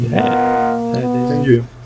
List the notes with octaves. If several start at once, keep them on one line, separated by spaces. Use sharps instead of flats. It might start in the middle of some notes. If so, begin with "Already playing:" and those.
B3 F4 A#4 D#5 F#5
A#3
B3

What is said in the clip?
É, é 10. Entendi.